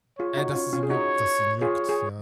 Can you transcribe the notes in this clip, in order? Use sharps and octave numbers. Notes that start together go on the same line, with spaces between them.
F4 G#4 C#5
D#4 F#4
C#4 F4
C#4 F4
G#4
D#4 F#4 C#5
F4 G#4 C#5
G#4